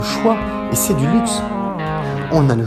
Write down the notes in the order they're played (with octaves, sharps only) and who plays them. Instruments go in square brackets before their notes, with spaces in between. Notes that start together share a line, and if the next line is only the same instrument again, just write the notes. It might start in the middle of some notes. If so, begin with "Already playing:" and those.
Already playing: [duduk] G#3
[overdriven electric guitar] C#3
C3
[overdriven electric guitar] A#2 [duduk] A#3
[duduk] G#3
G#3
G3
[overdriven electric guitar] G2
[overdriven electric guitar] G#2 [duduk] D#3
[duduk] C#3
[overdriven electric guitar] G2
[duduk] C#3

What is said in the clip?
choix et c'est du luxe. On a le